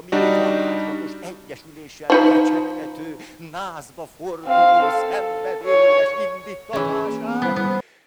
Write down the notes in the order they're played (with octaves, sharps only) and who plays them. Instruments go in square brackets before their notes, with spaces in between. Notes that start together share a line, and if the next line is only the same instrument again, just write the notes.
[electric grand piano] G3 D4 D#4 F#4
[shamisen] F3 D#4 B4
[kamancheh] C4 F5
A4
C#5
[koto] E3 C#4 [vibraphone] G#4
[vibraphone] A#3
B3 G#5
[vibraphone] G3 E4 C5 [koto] B3
[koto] B3